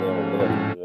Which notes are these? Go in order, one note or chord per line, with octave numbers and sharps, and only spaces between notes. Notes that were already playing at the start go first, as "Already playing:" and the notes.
Already playing: G#2 F3 A3 C#4
A2
G#2